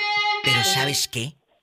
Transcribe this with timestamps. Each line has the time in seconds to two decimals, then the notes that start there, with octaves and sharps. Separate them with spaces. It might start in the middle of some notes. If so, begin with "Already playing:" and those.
Already playing: G#4
0.45 G#4
0.54 G4